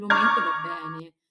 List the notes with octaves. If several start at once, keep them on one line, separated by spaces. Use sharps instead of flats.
A#5 C#6 D6 F6 G#6